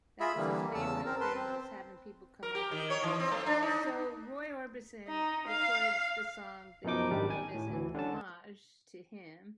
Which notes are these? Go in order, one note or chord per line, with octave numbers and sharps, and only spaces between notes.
F4 G#4 E5 B5
D3 E3 G3 A#3
E2 C#3 A5 E6
C4 A#4
B4 A5 C6
C4
A#4
G4
D#3
C#5
E3
C4
A3
D4
D#4
D#4
F5
F#2 B2 F3 D#4 D6
G#1 D#3 G3 D4
G#5
A2
D2 E3
D3 C#4 A5